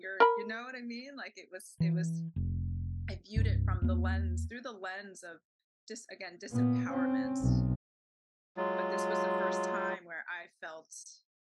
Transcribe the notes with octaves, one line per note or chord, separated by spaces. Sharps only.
A#4 B5
E3
F1
C2 G2
E2 A#3
A#2 B3
C4 C#4
B1
F#3 G#3 F4